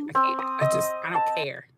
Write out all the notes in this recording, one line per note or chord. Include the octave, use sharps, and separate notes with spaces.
C4
D#6
D#5
A5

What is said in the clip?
Mm-hmm. I can't. I just I don't care.